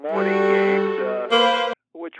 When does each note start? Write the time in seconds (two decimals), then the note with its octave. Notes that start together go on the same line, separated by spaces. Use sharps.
0.11 G3 F#4 A4
1.31 A#3 B4 C5 F5